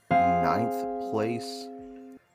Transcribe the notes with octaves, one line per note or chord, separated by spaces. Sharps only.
C4 G#4 F5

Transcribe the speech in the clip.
ninth place